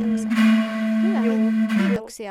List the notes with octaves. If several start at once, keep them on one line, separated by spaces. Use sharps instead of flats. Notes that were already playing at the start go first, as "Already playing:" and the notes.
Already playing: A3
B3
A3
A3
G3